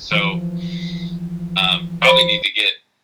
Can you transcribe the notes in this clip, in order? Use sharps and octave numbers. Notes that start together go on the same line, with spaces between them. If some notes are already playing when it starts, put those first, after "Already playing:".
E3 F3
C5 B5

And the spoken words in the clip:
So um, probably need to get